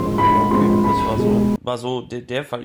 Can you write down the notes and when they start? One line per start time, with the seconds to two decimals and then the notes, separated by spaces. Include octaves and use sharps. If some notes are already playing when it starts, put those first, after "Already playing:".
Already playing: G#2 F3 G#3 C4 C6
0.18 G#2 B5
0.51 F3 G#3 C4 C6
0.84 C#2 B5
1.17 B2 G#3